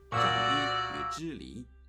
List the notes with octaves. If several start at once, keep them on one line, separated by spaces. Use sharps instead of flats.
A#2 F#4 D5 C#6 E6 A#6